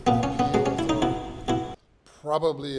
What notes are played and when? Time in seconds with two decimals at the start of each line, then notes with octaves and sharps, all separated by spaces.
0.07 A#2 B3
0.23 C#4
0.39 B3
0.54 B2 G#3
0.66 C#4
0.79 E4
0.89 D#4
1.02 B2 E4
1.48 B2 E4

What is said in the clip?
appeals are probably